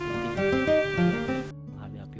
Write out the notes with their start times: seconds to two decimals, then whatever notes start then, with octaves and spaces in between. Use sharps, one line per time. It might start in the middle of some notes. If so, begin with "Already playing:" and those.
Already playing: F4
0.14 A#3
0.37 G3 G4
0.52 C4
0.67 D#4
0.97 F3
1.13 A#3
1.28 C4